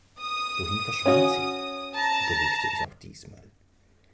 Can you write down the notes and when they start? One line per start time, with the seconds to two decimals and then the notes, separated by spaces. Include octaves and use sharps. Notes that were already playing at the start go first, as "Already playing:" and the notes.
0.20 D#6
1.06 C#4 F#4
1.96 A5 A#5